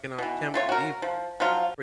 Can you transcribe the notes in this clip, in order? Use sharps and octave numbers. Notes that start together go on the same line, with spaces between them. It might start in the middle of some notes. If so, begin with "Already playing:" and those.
B2 E3
A3 F4 C#5
F#4 A#4
F3
F3 F#3 F4